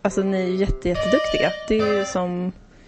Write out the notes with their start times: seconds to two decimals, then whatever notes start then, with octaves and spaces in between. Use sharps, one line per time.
0.10 C3
0.95 D5 D#5
1.80 C4 D5